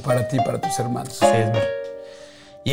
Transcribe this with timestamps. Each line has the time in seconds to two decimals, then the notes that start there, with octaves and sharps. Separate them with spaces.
0.10 D#5
0.38 F5
0.63 G4
1.21 G#3 F4 C#5 D5 F5
1.54 A#4 C#5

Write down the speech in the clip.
para ti, para tus hermanos. Así es, Merry. Y